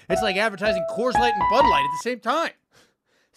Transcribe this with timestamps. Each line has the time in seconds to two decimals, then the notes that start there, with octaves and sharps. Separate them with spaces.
0.10 E5
0.16 F#5
0.65 E5
1.15 G#5
1.41 B5
1.61 A#5
1.65 B5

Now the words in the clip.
It's like advertising Coors Light and Bud Light at the same time.